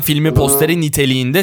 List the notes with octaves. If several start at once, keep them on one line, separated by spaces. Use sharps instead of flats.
G#2
B2
G#2
B2
C#3